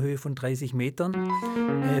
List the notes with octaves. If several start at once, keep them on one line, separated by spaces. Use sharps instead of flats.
F#3
B5
A#3
A#3
C#3
C4